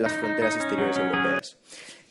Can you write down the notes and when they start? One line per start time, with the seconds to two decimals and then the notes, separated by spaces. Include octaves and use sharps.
0.06 D#4
0.24 D#4
0.42 D#4
0.60 C#4
0.78 F#3
0.96 C#4
1.13 F#3 G#4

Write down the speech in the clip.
las fronteras exteriores europeas.